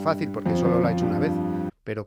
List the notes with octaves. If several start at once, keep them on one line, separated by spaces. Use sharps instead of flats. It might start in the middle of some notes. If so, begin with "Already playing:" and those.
Already playing: G2 G3
F2 F3
F2 F3
F2 F3
G2 G3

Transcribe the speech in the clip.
fácil porque solo lo ha hecho una vez. Pero